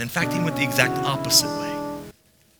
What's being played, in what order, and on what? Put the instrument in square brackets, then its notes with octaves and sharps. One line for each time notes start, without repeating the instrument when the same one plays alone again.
[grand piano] B2 D3 [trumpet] D4
[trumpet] C#4
[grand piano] C#3 E3 [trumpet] F#4
[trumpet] E4
[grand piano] E3 G#3 [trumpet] D4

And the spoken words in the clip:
In fact, he went the exact opposite way.